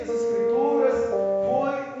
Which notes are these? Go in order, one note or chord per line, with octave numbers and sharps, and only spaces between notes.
A#3
G3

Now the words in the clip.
as Escrituras foi